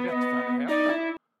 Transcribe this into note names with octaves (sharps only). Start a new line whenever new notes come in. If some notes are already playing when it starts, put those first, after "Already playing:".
Already playing: B3
E5
D#5
D#4 D5
E4